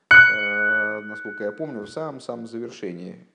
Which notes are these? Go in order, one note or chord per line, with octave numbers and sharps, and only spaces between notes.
F#6 C#7